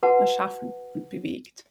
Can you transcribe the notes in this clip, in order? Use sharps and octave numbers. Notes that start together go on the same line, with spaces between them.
F#4 B4 F#5 A5